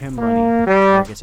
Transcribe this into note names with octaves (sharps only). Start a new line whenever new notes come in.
A#3
G3